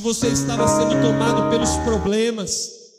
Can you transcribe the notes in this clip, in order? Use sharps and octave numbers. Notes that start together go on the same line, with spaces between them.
C#3
G#3 D#4 A#4
C#3
G#3 D#4 A#4
D#2